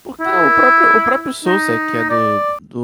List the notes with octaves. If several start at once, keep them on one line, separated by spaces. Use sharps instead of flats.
E4
D#4
D5